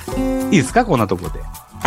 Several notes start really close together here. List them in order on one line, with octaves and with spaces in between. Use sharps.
F#4 C5 C4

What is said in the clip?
いいですか？こんなところで。